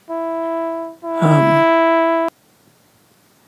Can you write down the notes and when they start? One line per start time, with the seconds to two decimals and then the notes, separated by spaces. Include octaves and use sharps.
0.10 E4
1.04 E4